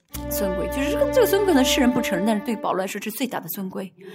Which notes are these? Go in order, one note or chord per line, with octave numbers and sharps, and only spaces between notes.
B1 D4